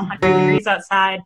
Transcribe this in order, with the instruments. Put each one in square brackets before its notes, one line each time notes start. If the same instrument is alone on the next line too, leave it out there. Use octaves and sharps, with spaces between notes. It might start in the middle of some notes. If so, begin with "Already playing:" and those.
[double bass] D3 [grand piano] F#3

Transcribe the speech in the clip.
100 degrees outside.